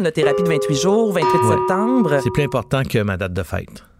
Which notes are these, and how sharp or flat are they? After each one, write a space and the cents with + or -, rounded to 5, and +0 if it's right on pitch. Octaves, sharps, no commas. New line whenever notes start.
G#4 -20 C5 -35
F#4 +0 B5 -45 D#6 -45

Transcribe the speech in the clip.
La thérapie de 28 jours, 28 Ouais. septembre. C'est plus important que ma date de fête.